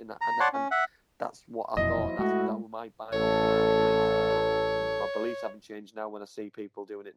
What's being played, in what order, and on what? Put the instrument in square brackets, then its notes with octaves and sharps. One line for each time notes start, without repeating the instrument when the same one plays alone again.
[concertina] A#5
C#5 D5 F#5 A5 C6
C#4
E5 F#5
[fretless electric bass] E1 F2 A#2 [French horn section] F3 F#3 E4 [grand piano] D#5
[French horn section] A2 E4 [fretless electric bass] G#3 A3 [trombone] F#4
[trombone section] A1 A4 [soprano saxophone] C#5